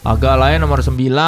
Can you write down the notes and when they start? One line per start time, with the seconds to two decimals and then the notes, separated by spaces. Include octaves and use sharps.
0.05 D1